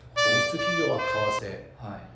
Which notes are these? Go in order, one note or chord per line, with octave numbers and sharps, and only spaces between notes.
D5
D5
C5